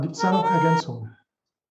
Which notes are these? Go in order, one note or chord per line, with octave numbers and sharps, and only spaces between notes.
A#4
A4
A#4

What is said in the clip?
Gibt es da noch Ergänzungen?